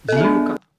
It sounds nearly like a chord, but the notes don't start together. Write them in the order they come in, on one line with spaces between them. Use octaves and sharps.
A4 B3 E5 G#4 D4